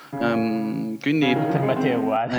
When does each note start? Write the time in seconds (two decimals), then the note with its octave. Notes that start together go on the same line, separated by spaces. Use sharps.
0.13 C#3
1.22 C#3
1.36 D#3
1.49 F3
1.63 G#3
1.76 C4